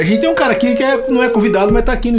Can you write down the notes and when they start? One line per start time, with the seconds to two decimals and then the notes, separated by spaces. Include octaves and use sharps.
0.09 C#5
0.35 C5
0.47 C#5
0.85 C5
0.93 A#4
1.01 C5
1.11 A#4
1.35 G#4
1.60 G#4